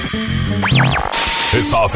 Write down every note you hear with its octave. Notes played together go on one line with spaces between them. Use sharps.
A3
F1
G2 G#3
C3 E3 A3